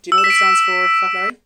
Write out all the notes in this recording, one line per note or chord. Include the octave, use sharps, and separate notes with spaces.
E6
E7
B6
D7
B6